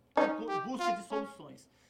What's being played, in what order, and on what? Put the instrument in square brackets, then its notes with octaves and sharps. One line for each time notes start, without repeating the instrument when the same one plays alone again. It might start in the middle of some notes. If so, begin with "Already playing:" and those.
[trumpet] C#4 [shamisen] D#4
[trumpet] G4
F4
C#4